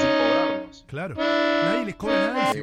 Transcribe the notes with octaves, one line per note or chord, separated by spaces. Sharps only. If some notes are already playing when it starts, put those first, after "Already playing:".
Already playing: C#4 D#4
D4 E4
C#4 D#4
C4 D4